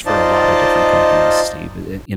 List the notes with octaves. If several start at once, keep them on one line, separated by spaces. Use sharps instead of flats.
D#4 F4 C5 D5 D#5 A5